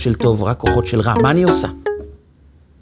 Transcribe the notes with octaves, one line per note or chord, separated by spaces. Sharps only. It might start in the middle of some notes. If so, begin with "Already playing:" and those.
G#3 A#3
C#2 F#2 F#4 A#4 G#5 G6
A#3 A4
C#4 E4 F#4 A5
G#4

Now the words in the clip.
של טוב, רק כוחות של רע. מה אני עושה?